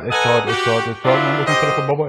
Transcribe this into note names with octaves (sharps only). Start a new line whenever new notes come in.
A4 B4 D#5 F#5 G#5 A#5
F#4 G4
F#3 B3 D4 E4 F4
F#2 G4 C5 D#5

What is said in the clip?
اتحاد اتحاد اتحاد. ما گفتیم خیلی خب بابا